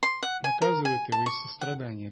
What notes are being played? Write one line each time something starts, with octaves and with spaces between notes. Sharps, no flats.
C6
F#5
G#5
A#4
G#5
A5
C#6
F#5